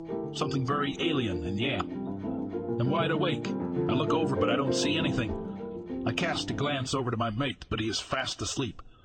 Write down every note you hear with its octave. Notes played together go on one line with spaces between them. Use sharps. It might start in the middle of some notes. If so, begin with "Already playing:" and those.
Already playing: E3
A3 E4 G4 A#4
D3
F3 C4 G4 A#4
F2
E3 G3 C4
F3
C4 F4 A#4
F3
A#3 D4 F4
A#2
A3 D4 G4
F2
C3 G3
G2
E3 A3 C4
G2
F3 A#3 F4
A#2
G3 A#3
D3
A3 D4
A#2
G3 C4
F2
D3 F3
A2
F3 A#3 D4
G3
A#3 D4 A4 C5
C3
F3 A#3 F4 C5
G2
E3 G3 C4
E3
A3 E4 G4
G3
A#3 E4
F3
C4 G4
F2
E3 G3 D4
G2
E3 A3 C4
C3